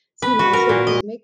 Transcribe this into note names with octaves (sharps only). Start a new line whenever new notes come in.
B4
F#4
A#4
A#2
D#5